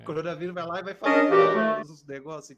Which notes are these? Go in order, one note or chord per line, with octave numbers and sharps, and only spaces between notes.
C#4 D4 A#4 D#5
A#2 C#3 E3 F#4 G4
A3